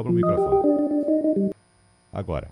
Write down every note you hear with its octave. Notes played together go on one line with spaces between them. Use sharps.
F3
D#5
G4
G4
D4
D4
D4
D#4
D#4
G3